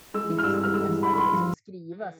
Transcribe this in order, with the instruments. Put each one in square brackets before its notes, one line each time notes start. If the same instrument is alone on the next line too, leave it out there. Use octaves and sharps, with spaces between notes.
[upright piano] G#3 E6
E3
F6
G2 E6
E6
G2 F6
G#3 E6
E3
G2 B5
B5
G2 C6
F3